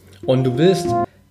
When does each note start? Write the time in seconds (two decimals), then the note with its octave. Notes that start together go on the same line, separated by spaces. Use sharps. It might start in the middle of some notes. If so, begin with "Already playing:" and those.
0.23 F4
0.55 F4
0.85 A#2 G#3 C4 F4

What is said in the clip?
Und du willst